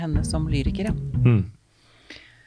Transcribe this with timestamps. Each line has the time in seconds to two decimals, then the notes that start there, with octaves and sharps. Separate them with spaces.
0.13 D#2 G#2
0.33 C2
0.49 A#1
0.66 G3
0.89 C#3
1.14 A1 B2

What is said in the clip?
henne som lyriker, ja. Mm.